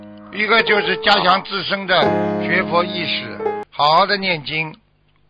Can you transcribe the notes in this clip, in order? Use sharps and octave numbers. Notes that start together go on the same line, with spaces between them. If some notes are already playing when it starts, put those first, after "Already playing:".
Already playing: G#2
A#4
A4
G#4
A4
G#2 F3 G#3 G#4
A4
G#4